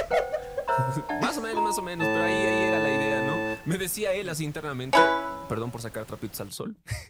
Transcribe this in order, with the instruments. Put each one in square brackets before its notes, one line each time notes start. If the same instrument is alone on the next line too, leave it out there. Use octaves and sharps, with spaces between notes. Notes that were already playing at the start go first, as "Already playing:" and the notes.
[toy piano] B4 C5 F#5 G5
A#4 C5 C#5 E5 A#5 B5
D4 D5 E5 F#5 A5
F4 D#5 A#5
[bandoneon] A2 A5
[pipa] C#4 E4 B4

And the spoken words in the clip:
Más o menos, más o menos, pero ahí, ahí era la idea, ¿no? Me decía él así internamente, perdón por sacar trapitos al sol,